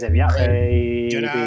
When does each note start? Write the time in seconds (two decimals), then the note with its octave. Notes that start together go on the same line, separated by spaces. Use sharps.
0.08 E2
0.17 F2
0.26 E2
0.39 F2
0.50 G2
0.61 F#2
0.71 F2